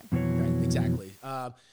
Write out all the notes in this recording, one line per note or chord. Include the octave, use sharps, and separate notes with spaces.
F2 B2 E3 F#3 C#5